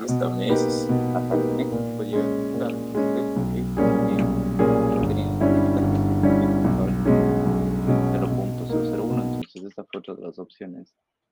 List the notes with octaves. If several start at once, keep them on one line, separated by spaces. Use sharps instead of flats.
B2
A#3 D#4 G4 B4
B2
A#3 D#4 G4 B4
A#2
G#3 C#4
A#2
G#3 C#4
B1
A#2 G3 C#4 G#4
B1
A#2 G3 C#4 G#4
G1
G2 G3 C#4 E4
G1
G2 G3 C#4 E4
B1
B2 G#3 C#4
B1
B2 G#3 C#4
B2
A#3 D#4
B2